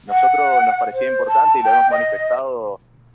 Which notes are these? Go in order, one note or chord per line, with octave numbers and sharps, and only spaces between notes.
F#5
C5
A5
G5
D#5